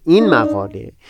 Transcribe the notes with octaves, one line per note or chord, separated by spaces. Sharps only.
D4 D#4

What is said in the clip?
این مقاله